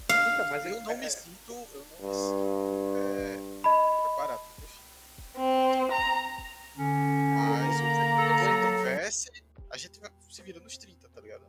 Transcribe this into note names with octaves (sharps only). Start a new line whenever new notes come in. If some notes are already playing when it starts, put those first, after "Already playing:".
F5
G2
D#5 A5 B5
C4
A#5
D3 C#4
A#3 A#5
A4
F#3